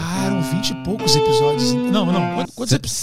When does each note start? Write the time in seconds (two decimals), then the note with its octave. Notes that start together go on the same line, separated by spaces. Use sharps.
0.13 C3
0.97 A4
1.56 B3
2.10 F3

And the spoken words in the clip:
Ah, eram 20 e poucos episódios. Não, não. Quantos, quantos episódios?